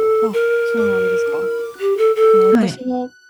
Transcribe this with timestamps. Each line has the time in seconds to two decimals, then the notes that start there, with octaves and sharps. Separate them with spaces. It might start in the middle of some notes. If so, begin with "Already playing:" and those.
Already playing: A4
0.33 A#4
1.80 G4
1.98 A4
2.16 A4